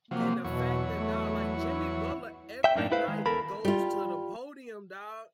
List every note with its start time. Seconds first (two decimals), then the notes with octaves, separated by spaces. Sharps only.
0.11 C3 F3 F#3 A#3
0.44 E2 B2 F#3 C#5
0.95 A3
1.56 E4
2.64 E5 G5
2.76 F#2 A2 A#3 D4 D#4
2.92 E4 B4 C5 F5
3.08 D#3 G#3
3.26 E2 A4 A#4 B5
3.65 G3 F4